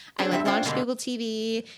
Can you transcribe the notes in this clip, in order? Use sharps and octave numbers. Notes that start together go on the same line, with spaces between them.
C4 D4 G#4 C5
F#3 G3 C4 G4 A#4 E5
C#4 D4 F4 C5 G5
G2 B2 D3 G#3 A#3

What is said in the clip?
I like launched Google TV.